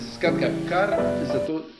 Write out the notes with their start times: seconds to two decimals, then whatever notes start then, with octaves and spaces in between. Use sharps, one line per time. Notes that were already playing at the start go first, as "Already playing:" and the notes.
Already playing: A#2 A#3
0.24 C#3 E3 G3 C#4
0.92 E5
0.97 F#2 C#3 G3 B3 B4 D5
1.30 D5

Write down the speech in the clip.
Skratka, kar zato